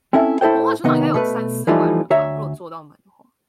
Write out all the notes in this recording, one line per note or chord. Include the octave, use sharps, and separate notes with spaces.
C4 C#4 E4 A4 E5
A2 E4 A4 C5 G5
C3 D#3 B3 D#4
B2 A3 B4
E3 F3 G3 A3 D#4 F4
D2 C#5 E5 A#5